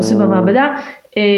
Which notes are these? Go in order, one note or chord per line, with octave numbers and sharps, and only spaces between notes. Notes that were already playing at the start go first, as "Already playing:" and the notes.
Already playing: A2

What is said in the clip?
עושים במעבדה,